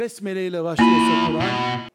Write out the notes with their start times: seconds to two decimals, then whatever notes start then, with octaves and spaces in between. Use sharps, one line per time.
0.79 E2 A#3 E4 F4 B5 D#7
1.40 B2